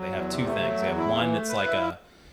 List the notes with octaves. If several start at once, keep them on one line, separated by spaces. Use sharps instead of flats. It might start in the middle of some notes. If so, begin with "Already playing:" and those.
Already playing: F#3
E2
C3
A3
F#3
E2
E4
E3
A3
B4
E4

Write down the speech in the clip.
They have two things. They have one that's like a